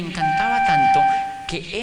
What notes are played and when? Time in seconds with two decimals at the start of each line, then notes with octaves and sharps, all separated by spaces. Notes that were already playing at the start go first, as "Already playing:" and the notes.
0.20 G5